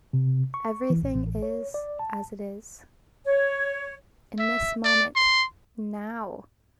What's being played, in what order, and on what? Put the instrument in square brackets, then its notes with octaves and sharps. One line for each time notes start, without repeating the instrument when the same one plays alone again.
[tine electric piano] C3
C#6
E3
A1
A1
C#5
D5
A5
[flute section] C#5
[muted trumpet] E5
D5
C6